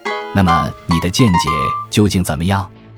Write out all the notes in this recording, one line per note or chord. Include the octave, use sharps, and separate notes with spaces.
G#4 B4 D#5 B5 C#6
C6 D6
B5 C#6
C6
B5
A#5 C6
C6 D6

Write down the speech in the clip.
那么你的见解究竟怎么样？